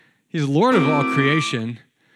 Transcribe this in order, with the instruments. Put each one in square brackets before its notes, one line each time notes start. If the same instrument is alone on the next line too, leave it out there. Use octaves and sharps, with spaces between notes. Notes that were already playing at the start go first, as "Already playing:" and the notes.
[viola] A3 E4 [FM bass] C4 [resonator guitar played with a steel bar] F#4 A#4 C#5 [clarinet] D6